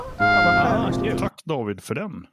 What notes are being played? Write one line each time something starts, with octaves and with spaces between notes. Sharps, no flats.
G#2 G#3 F5
F2 F3
C3
A#2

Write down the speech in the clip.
Ja, vad Ah, härligt. kul. Tack David för den.